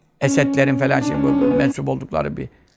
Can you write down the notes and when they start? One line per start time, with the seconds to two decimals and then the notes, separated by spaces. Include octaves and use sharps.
0.22 C#4
1.01 D4
1.14 C#4
1.28 C#4
1.41 B3
1.51 C#4